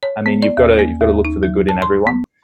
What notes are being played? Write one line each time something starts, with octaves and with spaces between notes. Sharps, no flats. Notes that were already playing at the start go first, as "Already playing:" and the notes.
C#5
B3
D5
D#2
A#3
D#2
D#4
F#3
A5
C6
B3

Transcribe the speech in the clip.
I mean, you've got to you've got to look for the good in everyone.